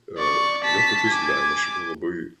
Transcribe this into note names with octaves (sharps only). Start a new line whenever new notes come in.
D5 C#6
A5 B6
G#5 D6